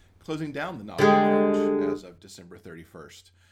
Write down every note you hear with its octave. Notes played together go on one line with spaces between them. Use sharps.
D3 G3 G#3